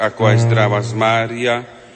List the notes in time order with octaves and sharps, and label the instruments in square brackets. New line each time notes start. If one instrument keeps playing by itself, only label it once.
[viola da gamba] A#2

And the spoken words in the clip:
ako aj zdravá z Mária,